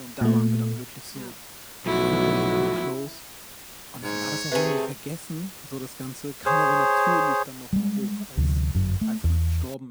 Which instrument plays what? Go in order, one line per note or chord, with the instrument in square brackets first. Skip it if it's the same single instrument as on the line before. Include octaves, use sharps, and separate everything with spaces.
[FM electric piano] A#2 A3
[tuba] B1 [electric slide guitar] F3 A3 B3 [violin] E4 [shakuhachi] F#4
[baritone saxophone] G#2 [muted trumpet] C#5
[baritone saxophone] C3 [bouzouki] A3 G#4 [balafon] B4
[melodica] G#4 C5 C#5
[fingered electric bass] G3 G#3
D2 C3 F3
G1 F#2 F#3
A3
E2